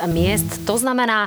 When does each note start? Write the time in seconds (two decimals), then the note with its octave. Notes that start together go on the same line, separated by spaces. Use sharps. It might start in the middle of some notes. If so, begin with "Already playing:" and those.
0.11 E3
0.18 E2
0.24 G#2
0.30 E3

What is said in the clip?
miest. To znamená,